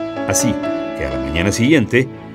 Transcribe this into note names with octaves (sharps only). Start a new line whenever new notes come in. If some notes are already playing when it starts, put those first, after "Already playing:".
Already playing: E4
C#4
C#4
D4
E4
E4
E4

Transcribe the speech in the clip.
Así que a la mañana siguiente,